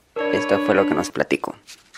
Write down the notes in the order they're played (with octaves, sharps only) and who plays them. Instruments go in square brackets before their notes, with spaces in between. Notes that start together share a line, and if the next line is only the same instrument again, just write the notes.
[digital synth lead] D4 [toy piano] A#4 D5 [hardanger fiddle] B4 C#5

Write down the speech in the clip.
esto fue lo que nos platicó